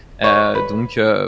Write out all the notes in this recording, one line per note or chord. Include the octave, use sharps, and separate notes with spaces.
C#5
B4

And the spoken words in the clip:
donc,